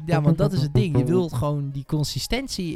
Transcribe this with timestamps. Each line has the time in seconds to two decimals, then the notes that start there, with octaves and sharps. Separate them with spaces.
0.12 D3
0.27 E3
0.42 D3
0.57 C3
0.75 B2
0.95 B2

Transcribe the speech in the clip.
Ja, want dat is het ding. Je wilt gewoon die consistentie.